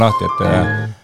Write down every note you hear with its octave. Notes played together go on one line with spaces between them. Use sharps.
C6
D6
D#2
G#6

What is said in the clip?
lahti, et mm.